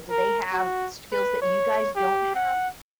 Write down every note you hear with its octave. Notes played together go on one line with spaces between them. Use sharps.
A#4
F#4
B4
C#5
G4
F#5